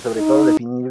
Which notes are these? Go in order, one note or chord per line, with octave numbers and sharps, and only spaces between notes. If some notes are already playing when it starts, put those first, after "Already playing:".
D#4